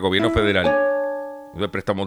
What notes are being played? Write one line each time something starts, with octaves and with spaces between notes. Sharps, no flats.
E4
D4 C#5 G#5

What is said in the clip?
gobierno federal. Los préstamos